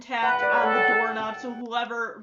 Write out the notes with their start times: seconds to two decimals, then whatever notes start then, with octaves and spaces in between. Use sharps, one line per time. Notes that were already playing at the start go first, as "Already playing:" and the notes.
0.22 B4 F#5
0.33 F#5
0.43 D5
0.52 C#5
0.63 A4 F#5
0.73 G5
0.82 F#5